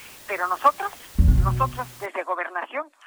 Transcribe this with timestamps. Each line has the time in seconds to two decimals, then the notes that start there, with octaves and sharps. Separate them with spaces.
1.19 E2
1.28 C3
1.38 B2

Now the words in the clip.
Pero nosotros, nosotros desde gobernación,